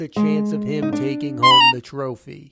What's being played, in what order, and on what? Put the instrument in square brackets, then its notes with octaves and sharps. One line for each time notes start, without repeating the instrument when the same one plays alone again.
[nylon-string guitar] G#3
D#4
D4
[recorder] C6
B5
A#5